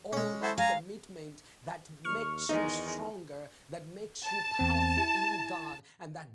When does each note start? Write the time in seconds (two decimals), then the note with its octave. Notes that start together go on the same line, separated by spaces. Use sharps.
0.13 G#3 C#4
0.42 E4 A4 C5
0.58 F5 G#5 A#5
2.05 D#2 C#6 F6
2.49 E2 D#3 G#3 D#4
4.25 A5
4.59 E2 C4
4.97 E4